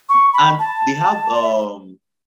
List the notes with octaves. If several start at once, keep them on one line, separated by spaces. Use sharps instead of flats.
C#6
B5
A5
D5
E5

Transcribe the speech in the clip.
and they have um,